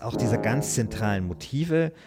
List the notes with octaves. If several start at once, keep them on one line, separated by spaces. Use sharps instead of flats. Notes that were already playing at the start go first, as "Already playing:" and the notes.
G#2 D#3 F#3 A3 C#4 F4
A2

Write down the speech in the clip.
auch dieser ganz zentralen Motive,